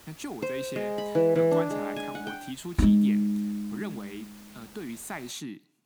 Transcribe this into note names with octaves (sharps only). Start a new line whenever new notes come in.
C5
G#3
B5
E3
E3
D4
G#3
G#5
F#5
G5
G#3 D#4